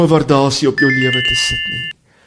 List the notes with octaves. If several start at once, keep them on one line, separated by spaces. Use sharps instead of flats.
A6
C7
F7
F#7
F7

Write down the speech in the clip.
'n waardasie op jou lewe te sit nie.